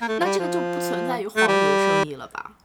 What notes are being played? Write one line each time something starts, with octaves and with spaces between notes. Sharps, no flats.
A#3
A3
F3
G3
F3
A3
G3